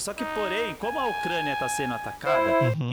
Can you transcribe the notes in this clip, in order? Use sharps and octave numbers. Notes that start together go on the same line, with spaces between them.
D#4
G#5
E4 C5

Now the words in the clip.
Só que, porém, como a Ucrânia tá sendo atacada, uhum.